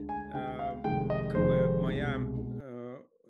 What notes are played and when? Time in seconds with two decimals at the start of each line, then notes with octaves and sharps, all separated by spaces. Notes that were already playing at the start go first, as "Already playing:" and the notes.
Already playing: D2 D3 G#3
0.09 G#5
0.34 D2 D3 G#3 G5
0.59 F5
0.84 F1 F2 D#3 G#3 G5
1.10 D#5
1.34 F1 F2 D#3 G#3 C5
1.86 C2 B2 G#3
2.37 B2 G#3